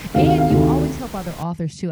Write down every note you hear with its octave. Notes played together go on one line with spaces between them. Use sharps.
D2 C3 D#3 F5
F5
F5
D2 C3 D#3